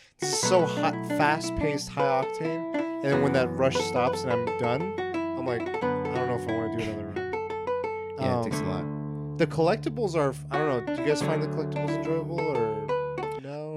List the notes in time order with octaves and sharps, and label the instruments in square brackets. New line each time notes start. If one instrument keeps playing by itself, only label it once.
[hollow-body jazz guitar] F#4
A4
B2 F#3 A3 B4
B4
D4
E4
D4
F#4
E4
E4
D4
B4
A4
E4
D4
E4
F#2 E3 B3 F#4
B4
A4
B4
B4
A4
B4
A4
A4
A4
F#4
E4
F#4
E4
F#4
A4
F#2 D3 B3 B4
A4
F#4
E4
F#4
A4
A4
B4
A4
D2 D3 A3
F#4
D4
E4
D4
D2 D3 F#3 A3
D4
E4
E4
A4
A4
B4
F#4
A4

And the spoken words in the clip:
this is so hot, fast paced, high octane, and then when that rush stops and I'm done, I'm like, I don't know if I want to do another run. Yeah, Um, it takes a lot. The collectibles are. I don't know. Do you guys find the collectibles enjoyable or no?